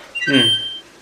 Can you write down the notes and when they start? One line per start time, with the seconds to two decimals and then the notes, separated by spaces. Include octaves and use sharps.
0.15 F7
0.21 B6
0.27 G6
0.32 G7